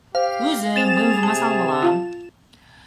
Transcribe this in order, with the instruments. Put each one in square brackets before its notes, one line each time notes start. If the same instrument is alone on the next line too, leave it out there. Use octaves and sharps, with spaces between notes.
[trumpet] G4 [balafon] C5 [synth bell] F5
[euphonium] C4 [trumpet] G#4 [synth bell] A6 E7 F7
[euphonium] C3 [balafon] A5
[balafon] F4 F5 A5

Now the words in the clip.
Өзім бмв салып аламын